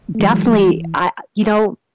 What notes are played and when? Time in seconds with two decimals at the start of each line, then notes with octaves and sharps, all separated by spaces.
0.15 A3
0.20 E3 F#3 G#3
0.49 E3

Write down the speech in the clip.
definitely, I, you know,